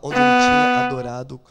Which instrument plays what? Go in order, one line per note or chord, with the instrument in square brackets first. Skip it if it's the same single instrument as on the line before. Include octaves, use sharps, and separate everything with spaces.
[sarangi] B3